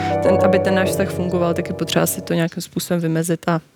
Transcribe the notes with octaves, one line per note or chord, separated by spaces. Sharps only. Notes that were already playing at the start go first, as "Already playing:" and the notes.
Already playing: G2 E3 F#5
D5
G2 E3 C#5
C#5
C#5
D5
F#2 C#3 E3